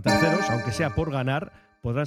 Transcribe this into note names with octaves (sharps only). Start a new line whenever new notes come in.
G#3 D#4 D5 G5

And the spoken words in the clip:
terceros, aunque sea por ganar, podrán